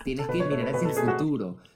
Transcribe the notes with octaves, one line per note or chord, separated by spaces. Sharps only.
A4
B2 B4
C#5
A3 C#5
B4
B2 B4
A4
A3 G#4
F#4